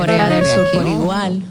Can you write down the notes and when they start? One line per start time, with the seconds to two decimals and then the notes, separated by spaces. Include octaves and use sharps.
0.08 A3
0.19 G#3
0.30 D#4
0.41 C#5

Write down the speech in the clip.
Corea del de Sur aquí. por No. igual.